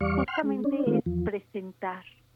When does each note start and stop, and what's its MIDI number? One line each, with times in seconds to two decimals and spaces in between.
0.01 0.24 40
0.01 0.24 55
0.01 0.24 74
0.01 0.24 77
0.01 0.24 85
0.28 0.40 78
0.28 0.40 79
0.28 0.40 84
0.28 0.40 89
0.43 0.64 56
0.64 0.84 61
0.64 0.84 62
0.87 0.99 51
0.87 0.99 56
0.87 0.99 57
0.87 0.99 60
0.87 0.99 65
1.06 1.27 40
1.06 1.27 53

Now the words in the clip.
justamente es presentar